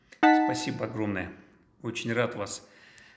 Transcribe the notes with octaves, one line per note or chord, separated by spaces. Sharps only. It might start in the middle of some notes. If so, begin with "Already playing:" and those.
D#4 F#5 A5 B6